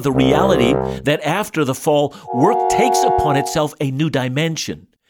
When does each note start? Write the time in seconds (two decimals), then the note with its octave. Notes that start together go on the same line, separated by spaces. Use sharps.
0.14 C2
2.27 F#4 A#4 F5 F#5 G#5